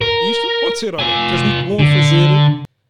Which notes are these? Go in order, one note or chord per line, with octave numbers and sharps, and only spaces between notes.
A#4
F4 G#5
D3